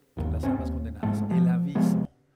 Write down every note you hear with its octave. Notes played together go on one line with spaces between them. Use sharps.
G1 D#2
G1 C4 C#4
D#2
F#1 G#2 G#3 A3
F3
C3 F3 G#3 B3